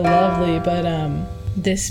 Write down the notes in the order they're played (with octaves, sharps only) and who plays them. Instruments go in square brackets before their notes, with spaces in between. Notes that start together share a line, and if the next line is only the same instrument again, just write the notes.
[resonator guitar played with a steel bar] E3 G3 [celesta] F5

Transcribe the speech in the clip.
lovely, but um, this